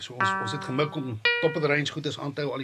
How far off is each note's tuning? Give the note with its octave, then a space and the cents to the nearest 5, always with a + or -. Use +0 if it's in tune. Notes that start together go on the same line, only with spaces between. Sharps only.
G3 -35
A#4 +40